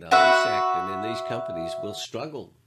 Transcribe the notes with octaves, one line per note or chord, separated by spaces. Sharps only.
F#4 B4 E5